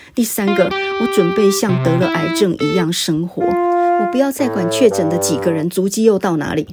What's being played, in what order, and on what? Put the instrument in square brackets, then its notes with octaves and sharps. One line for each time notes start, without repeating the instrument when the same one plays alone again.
[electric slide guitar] F4
G4
C3
E4
A4
[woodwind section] F4
A2
G2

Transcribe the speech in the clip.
第三个，我准备像得了癌症一样生活，我不要再管确诊的几个人足迹又到哪里。